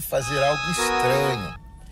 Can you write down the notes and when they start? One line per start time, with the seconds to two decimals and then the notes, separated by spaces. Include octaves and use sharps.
0.21 G#5 D#6 E6
0.78 B3 F#4 A#4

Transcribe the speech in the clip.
fazer algo estranho.